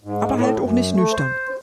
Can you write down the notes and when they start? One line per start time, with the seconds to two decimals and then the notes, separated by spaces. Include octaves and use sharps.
0.04 G#2
0.35 A2
0.60 F#2
0.95 A3
1.12 C5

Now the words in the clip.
Aber, halt auch nicht nüchtern.